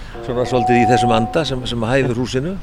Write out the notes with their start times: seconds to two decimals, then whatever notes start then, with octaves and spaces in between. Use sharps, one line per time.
0.14 A#2
0.45 B3
0.75 F#3
1.05 C4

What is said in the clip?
Svona svolítið í þessum anda sem, sem hæfur húsinu.